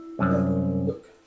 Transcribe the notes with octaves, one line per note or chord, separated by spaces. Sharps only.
C2 F#2